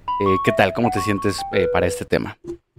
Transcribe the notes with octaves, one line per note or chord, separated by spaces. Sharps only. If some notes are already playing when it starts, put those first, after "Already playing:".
B5
C#6
E5
F#5
C#6
C#6
G5
B4